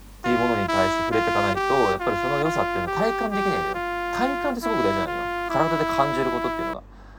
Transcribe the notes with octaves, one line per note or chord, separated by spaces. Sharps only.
F4
E4
F4
G4
F4
F4
G4
G4
F4
E4
F4
E4